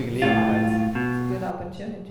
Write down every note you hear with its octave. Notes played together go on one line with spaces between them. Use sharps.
A2 F4
B2